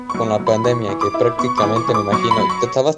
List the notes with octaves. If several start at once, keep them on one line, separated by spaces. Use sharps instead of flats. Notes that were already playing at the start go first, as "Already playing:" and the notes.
Already playing: B3
F#3 C#6
F#3
B5
E3 C#6
E3
D6
E4
B3 C#6
D6
E3
C#6
E3
D6
F#3 C#6
B5
F#3
C#6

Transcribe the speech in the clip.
con la pandemia? Que prácticamente me imagino, te estabas